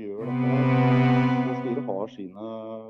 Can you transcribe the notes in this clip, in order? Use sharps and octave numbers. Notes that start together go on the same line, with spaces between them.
C3 B3